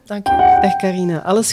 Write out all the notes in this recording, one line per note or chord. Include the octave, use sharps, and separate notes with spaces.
G5
F#5
G5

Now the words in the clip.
dank u. Dag Carina, alles